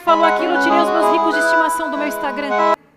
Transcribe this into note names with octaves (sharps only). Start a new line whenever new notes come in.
G#3 B5
F#5
C#4 F#4
B4
G#3 G#4
F#4
E4 G#4
G#4
E4 B4
E4
G#3
G#3
F#5
E4 E5